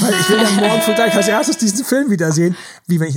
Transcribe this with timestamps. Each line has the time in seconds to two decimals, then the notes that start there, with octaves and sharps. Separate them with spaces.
0.12 F#4
0.63 E4